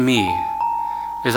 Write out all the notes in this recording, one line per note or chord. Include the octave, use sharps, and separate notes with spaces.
G#5
A5
A#5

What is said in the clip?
me as